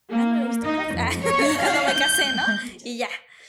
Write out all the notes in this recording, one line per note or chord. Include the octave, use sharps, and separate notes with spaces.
A#3
D#4
F2
C#5
F5
G6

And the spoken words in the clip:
Ah, no, la he visto una vez. Ah, cuando me casé, ¿no? Y ya.